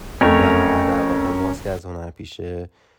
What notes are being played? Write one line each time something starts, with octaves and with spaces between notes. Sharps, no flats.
F2 A3 C#4 A#4 C#5